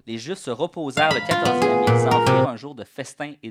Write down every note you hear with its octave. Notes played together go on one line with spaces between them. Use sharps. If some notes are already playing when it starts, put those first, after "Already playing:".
F5
B5
F4
B3
G#4
A#2
A#4
C3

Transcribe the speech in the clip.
Les Juifs se reposèrent le quatorzième et ils en firent un jour de festin et